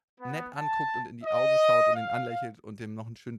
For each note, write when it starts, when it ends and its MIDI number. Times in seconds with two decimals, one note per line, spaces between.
0.20 0.47 59
0.57 1.03 81
1.24 1.94 75
1.95 2.45 77